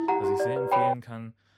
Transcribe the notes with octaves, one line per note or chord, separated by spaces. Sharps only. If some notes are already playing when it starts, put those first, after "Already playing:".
Already playing: E4
G4 F#5 A#5
G4
D5
B4
C#5 G5 B5